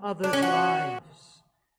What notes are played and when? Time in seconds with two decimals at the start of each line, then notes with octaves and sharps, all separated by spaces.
0.24 D4
0.33 C#4
0.42 F#4